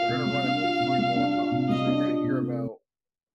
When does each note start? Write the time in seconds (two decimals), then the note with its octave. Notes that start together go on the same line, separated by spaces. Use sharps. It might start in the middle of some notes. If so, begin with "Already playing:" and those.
Already playing: F4 F5
0.08 C3
0.25 G3
0.44 D4
0.61 F4
0.80 C3
0.98 G3
1.16 D4
1.34 F4
1.51 C3
1.69 G3 D#5
1.86 D4
2.05 F4
2.23 C3
2.40 A3